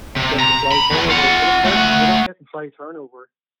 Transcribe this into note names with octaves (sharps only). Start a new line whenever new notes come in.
C3
A#5
B5
E2 G#4
F4 F#5
A3 F#5